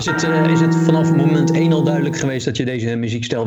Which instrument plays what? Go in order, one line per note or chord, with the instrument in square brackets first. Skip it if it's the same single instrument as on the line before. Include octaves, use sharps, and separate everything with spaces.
[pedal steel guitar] E3 F#3 D#4 A#4